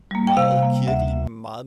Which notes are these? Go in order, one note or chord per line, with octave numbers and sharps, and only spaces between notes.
G3 A#3
G5
C3 F5
G3 A#3
D2 E5